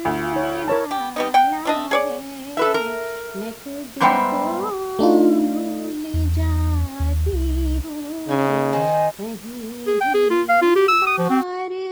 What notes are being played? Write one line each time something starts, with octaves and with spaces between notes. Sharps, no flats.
D2
C#5
A#4 C#5 A5
G4
G3 B3 D#4
F#5 G5
A3 D4 D#5
G#4 C#5 D5
A4 B4 E5
A#4
G#2 G3 B3 C5 E5 G5
A3 D4 D#4 F4
E2
D#2
C2
C#3 D#4 G#5
D#3 D#4 C5 G#5
G#4
G5
G#4
F4
F5
F4
G4
E6
D#6
F3
C4